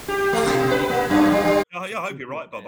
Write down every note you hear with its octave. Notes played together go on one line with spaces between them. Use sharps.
G4
A3
B2
B4
A#3
F#2
G3
G3